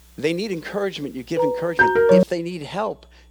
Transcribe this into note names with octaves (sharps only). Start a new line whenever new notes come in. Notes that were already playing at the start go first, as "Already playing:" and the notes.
B4 A#5
F#4 A#5 G6
A#4
F#3 C#5